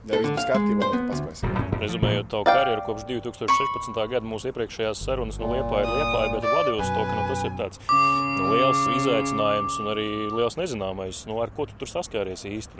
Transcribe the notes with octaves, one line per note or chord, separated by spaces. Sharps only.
A4
D3
F5
G#3
C5
B3
D2
D1 F#2 B2 G3
F#2 C#4
F#2
F3
A2 F3 A3 A#3
D5 F5 G5
B5 C#6
G1
A#2
D#6
D5
F#2 B2 B4 G#5
C#3 D6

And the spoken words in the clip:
Ja viss būs kārtībā, tad paspēsim vēl. Rezumējot tavu karjeru kopš 2016. gada mūsu iepriekšējās sarunas, nu Liepā ir Liepā, bet Vladivostok, nu tas ir tāds nu, liels izaicinājums un arī liels nezināmais, nu ar ko tu tur saskāries īsti.